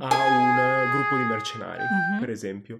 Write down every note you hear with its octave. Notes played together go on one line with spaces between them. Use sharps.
G#4 G#5
G5